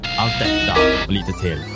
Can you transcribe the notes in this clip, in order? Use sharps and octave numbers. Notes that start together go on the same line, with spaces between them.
B1 F5
D#4 F#4
G#2 F3
C4 C#4 E4 A#4 D#5 D6 B6
D2 G2 C3